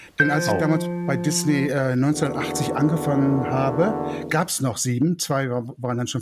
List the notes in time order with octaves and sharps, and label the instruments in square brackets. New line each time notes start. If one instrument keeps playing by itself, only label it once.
[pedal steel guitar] F3 C5 G6
[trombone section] E2 D3 A#3 F#4